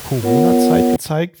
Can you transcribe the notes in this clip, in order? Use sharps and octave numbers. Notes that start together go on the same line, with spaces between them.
B3 F4 A#4 C#5 F#5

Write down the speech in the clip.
Corona-Zeit gezeigt,